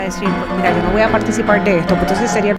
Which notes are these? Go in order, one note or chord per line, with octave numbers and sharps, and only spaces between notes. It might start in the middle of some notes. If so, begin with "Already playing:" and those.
Already playing: F#2 F3 B3
F2 F3 B3 C#6
D5
F5
A1 A2 F3 G#3 F#5
A1 A2 G#3 B3
F#2 F3 G#3 B3 F5
F#1 F2 C#3 F3 D5
D5
F#5
G#5
F#2 F3 A3 F5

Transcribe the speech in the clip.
decir, pues mira, yo no voy a participar de esto. Pues entonces sería el